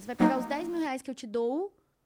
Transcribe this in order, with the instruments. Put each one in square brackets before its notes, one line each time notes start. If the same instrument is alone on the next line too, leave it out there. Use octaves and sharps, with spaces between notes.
[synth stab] F#3 A#3 [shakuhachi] D#4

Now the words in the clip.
Você vai pegar os 10 mil reais que eu te dou